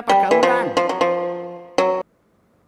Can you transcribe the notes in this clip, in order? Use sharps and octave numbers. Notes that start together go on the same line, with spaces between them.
G3
E3
F3
F3
F#3
F3
F#3